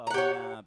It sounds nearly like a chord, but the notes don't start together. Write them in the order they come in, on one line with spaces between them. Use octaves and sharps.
A#5 F#5 G4 C#5